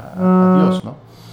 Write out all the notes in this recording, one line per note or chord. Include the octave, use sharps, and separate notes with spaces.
F#3